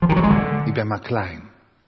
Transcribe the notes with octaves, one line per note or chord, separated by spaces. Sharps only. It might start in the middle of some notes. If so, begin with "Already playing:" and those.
F3
D#3
F#3
G#3
D3